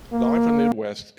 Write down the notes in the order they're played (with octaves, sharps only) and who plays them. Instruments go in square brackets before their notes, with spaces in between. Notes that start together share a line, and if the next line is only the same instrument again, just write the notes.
[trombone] A#3